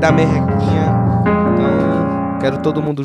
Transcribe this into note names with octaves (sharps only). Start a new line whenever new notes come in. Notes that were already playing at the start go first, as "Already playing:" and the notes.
Already playing: F2 C#3
C3 G3
F2
G#2 C#3
F2
A#2 G3
F2
G#3
A#2
C#4